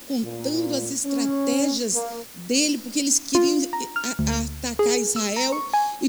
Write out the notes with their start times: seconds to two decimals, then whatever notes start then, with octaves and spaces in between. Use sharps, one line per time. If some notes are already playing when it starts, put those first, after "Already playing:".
0.23 A#2
1.04 C#4
1.93 A#3
3.35 F4
3.73 A#5
3.96 F6
4.19 D2
4.79 G#4
5.16 E6
5.36 A#5
5.52 C#6
5.74 G#5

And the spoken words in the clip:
contando as estratégias dele, porque eles queriam atacar Israel, e